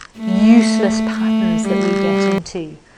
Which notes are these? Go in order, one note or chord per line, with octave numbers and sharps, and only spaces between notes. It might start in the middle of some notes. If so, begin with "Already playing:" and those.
A3
A3
G3